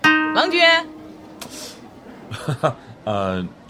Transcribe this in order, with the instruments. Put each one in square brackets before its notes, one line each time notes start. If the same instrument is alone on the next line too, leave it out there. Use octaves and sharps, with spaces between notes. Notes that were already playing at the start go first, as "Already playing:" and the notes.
[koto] D#4 C5